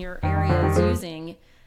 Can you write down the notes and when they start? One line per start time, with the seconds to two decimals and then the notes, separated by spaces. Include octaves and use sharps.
0.23 F2 D#3
0.36 D#3
0.49 D3 F3
0.63 D#3 G3
0.76 F3 G#3